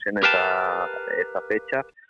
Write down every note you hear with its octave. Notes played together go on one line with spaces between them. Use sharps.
G4 A#4 B4 F5 G5 A5